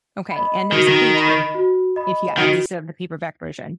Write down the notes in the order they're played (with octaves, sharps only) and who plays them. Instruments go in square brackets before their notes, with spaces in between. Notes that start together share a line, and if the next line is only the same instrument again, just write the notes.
[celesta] D#5 B5
[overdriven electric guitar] D#3 [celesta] F#4
[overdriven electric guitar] D#3
[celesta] D#5 B5
F#4
D#5 B5
[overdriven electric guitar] D#3 [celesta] F#4